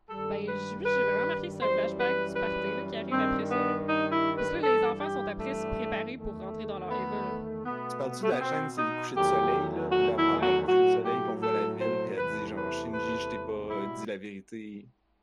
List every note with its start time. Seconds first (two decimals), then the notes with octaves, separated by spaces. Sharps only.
0.10 G2 D#3 G3 A4
0.48 B4
0.86 B4
1.61 F#2 E3 G3 C5
1.99 B4
2.36 B4
3.12 G2 D#3 G3 C4
3.50 B3
3.88 D#4
4.12 E4
4.38 B4
4.63 G2 E3 G3 A4
5.00 G4
5.39 A3
6.14 E2 D#3 A3
6.89 B3
7.65 B2 A3 B3
8.23 A3
8.32 B3
8.41 C4
8.78 D#4
9.16 E2 D#3 F#3 A3 G4
9.91 F#4
10.17 E4
10.41 F#4
10.67 A2 F#3 A3 F#4
11.05 G4
11.43 A4
11.80 C5
12.18 E2 C3 E3 A3 B4
12.56 B4
12.94 B4
13.69 B2 G3 E4